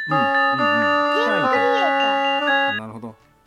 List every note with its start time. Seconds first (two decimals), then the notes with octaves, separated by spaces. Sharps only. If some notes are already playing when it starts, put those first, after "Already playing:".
Already playing: A6
0.11 C#4 D#6
0.35 A6
0.59 D4 D#6
0.82 A6
1.05 D#6
1.29 F#6
1.42 C4
1.53 C#4 B6
1.77 F7
2.00 F7
2.25 F7
2.40 D4
2.47 C#4 G#6